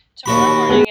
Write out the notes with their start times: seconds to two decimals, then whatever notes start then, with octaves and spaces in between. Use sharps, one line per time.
0.26 D#2 F#4 B5
0.70 G#3 B3